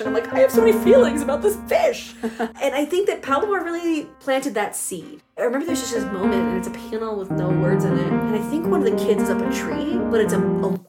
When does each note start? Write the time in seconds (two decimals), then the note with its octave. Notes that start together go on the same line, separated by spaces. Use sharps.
0.05 C4
0.32 C4
0.54 A#3
0.59 G#3
0.85 A#3
3.27 C4
5.68 C4
5.96 C4
6.23 A#3
7.30 D#3
7.50 D#3
7.66 G3
7.71 F3
7.91 C4
8.11 A#3
8.65 G3
8.92 G#3
9.18 A#3
9.45 C4
9.71 D4
9.92 A#3
9.99 G#3
10.26 F3
10.34 G3
10.44 F3